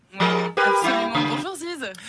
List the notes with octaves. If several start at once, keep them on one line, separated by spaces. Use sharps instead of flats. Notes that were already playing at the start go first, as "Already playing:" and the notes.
F3 G#4 A#4
G4 A#4 B4
G3 E4 G4
C#3